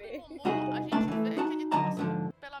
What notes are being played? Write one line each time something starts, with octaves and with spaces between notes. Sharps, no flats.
C2 D#4 F#4 G#4
C#2 C3 A3 D4 A5
E3 A3
D#4 F#4 A5
F2 D3 F#3 D#5 A5 A#5
G#2 D3 F3